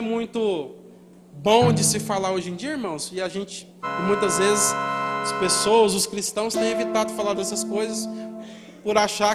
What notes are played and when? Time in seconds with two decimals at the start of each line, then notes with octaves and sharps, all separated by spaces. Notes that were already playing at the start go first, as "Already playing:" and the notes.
1.61 A2 D#3 A3
3.83 C#3 G#3 B4 C6 E6
6.54 A3 F4 E5